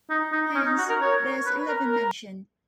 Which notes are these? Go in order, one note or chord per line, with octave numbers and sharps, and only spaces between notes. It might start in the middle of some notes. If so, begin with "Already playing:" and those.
D#4
D#4
C#4
D#4
F#4
A#4
C#5
B4
A#4
A#4